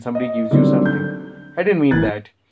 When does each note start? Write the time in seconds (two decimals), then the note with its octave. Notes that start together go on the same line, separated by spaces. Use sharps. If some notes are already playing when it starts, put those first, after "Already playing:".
0.15 D#5
0.51 D3 D#3 F#3 G3 C4
0.86 G6
1.91 G#1 E3 F#6 G#6 A6